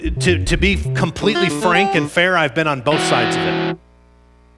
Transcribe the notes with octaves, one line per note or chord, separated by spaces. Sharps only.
A#1
C3
F#2
E1
C2
D2
C3
D3
F4
D3
A3
G4
D3
E3 F#4